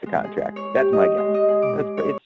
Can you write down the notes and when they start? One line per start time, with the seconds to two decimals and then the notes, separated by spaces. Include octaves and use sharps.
0.06 G#3
0.24 G#4
0.56 C#5
0.75 G4
0.93 D#5
1.18 G#3
1.34 D#5
1.49 G#4
1.62 D6
1.97 C#5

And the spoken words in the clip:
the contract. That's my guess. Mm-hmm. That's it's